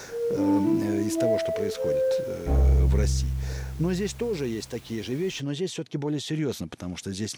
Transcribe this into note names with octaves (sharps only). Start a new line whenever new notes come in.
A#4
D4
E4
E5
A4
C5
C2 F4